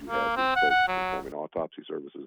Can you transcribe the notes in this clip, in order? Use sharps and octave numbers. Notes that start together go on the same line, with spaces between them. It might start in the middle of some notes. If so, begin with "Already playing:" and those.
A#3
C4
F#5
F#5
F#3